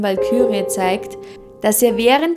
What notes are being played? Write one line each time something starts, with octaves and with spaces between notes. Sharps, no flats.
G#4 C5
G4 A#4
G4
A#4